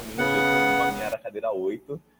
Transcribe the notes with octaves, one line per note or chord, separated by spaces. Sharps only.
C#3 B3 F#5